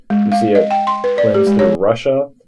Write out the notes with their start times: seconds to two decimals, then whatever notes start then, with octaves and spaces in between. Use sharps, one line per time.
0.10 G#3
0.32 F5
0.55 D#5
0.71 G5
0.87 C6
1.04 B4
1.18 D5
1.34 G4
1.47 G#3
1.59 C#5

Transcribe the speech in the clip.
you see it cleanse through Russia